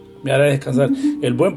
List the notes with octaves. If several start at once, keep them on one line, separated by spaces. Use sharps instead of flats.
B3
C#4
D4